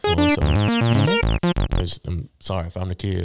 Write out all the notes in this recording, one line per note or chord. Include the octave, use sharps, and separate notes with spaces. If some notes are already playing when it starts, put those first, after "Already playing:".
G#4
D4
D2
G#2
A#3
A#2
G#2
A#4
A1
F3
G1
F1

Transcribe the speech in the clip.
So and so. Mm-hmm. But I'm sorry if I'm the kid.